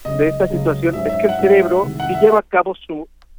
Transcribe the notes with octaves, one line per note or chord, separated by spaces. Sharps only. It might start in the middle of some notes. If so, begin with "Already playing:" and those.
C#2 C#3 F#3 D#5
C#2 C#3 F#3
G#2 F#3 C#4 E5
E5
F#5
G#2 F#3 C#4 E5
C2 C3 D#3 G#3
F#5
E5